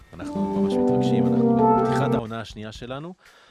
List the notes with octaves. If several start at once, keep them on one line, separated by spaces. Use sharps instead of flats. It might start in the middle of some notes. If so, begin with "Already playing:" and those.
D4
G3
G3
B3
C3
A#3
A#3
A#3
A4
G4
C3
A#3